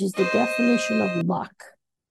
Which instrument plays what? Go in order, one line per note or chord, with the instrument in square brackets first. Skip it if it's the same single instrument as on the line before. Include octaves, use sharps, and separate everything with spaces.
[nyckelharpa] C5 D#5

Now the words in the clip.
is the definition of luck,